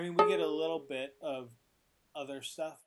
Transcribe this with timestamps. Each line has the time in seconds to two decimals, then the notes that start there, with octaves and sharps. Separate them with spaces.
0.19 G#4 A5